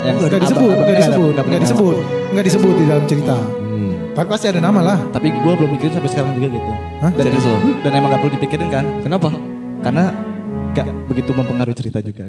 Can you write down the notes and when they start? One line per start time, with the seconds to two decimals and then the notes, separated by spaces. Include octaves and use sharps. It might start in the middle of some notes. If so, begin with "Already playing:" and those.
Already playing: A2 E3 B3 C#5
0.50 G#2 F#3 A3 D#5
1.16 C#3 G#3 B3 C#5
1.82 C#3 F#3 B3 B4
2.48 B2 G#3 B3 A4
3.15 G#2 E3 B3 B4
3.82 C#3 E3 A3
4.48 C#3 G#3 B3
5.15 B2 A3 G#4
5.80 A2 F#3 B3 F#4
6.47 E2 C#3 E3 G#4
7.13 B2 F#3 B3 A4
7.79 C#3 G#3 B3 G#4
8.46 E2 C#3 G#3 G#4
9.12 B2 F#3 B3
9.78 G#2 F#3 A3
10.44 E2 C#3 G#3
11.11 B2 F#3 B3 C#5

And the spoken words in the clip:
Yang Enggak disebut, enggak disebut, nggak enggak disebut, enggak disebut di dalam cerita. Hmm. Tapi pasti ada nama lah. Tapi gue belum mikirin sampai sekarang juga gitu. Hah? Dan, Serius lo? dan emang gak perlu dipikirin kan? Kenapa? Karena gak begitu mempengaruhi cerita juga.